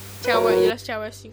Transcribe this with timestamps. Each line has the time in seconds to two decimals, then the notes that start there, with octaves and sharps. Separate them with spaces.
0.24 B4
0.33 F#3 A#4 C#5
0.49 F#3